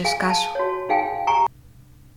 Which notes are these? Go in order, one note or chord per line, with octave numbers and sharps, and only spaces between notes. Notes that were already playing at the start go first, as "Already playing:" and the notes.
G#4 F5 G#5
A5
F#4 C#5
D#4 G#4 F5 G5 G#5
G4 G#5 A#5 C#6